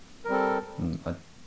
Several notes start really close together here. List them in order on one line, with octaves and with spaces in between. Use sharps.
A#4 G3 C4 A4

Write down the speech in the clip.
Mm, og